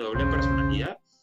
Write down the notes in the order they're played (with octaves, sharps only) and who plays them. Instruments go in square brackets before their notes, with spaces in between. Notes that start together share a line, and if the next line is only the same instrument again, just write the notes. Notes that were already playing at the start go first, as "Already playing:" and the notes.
[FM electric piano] B1 E2 [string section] C#3 [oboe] C5